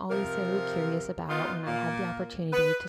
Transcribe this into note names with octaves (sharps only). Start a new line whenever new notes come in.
C3 F3 A#4
B3 D#4 F4
A#2 A#3
B4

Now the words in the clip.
always so curious about when I have the opportunity to